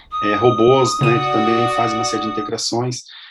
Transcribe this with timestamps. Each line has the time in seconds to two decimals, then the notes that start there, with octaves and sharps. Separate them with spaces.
0.11 D#6
1.01 C#3 F#4 D5 D#7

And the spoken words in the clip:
é, robôs, né? Que também fazem uma série de integrações.